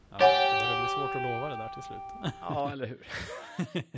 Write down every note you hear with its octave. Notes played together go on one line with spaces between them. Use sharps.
G4 C#5 F#5 G#5